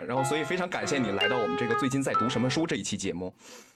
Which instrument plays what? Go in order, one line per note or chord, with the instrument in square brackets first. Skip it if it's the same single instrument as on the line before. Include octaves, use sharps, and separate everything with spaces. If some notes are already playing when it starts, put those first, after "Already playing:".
[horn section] F4 E5 [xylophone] G#5
[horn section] F3 F#3 E5
[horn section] G#4 [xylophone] G6 C7 F7
[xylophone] D#6 G#6
[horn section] G3 B3 A4 [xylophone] E6